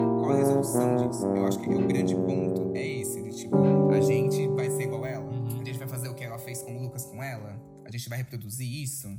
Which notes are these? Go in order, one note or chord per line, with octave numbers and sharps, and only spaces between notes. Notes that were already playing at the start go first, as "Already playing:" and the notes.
Already playing: A#2 A#3 E4 G4
C#3
B2
G2
F#2 A#2 G3 C#4 G4
G2 D3 G3 C#4